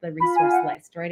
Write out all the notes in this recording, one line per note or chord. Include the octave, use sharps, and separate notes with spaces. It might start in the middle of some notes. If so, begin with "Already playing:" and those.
F4 B5
G#5
F4
F#5